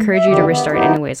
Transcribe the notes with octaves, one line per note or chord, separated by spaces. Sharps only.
E5
E2 D3 D#3 G3 G4
B3
F#3 A#3 B3 D#4 E4 G4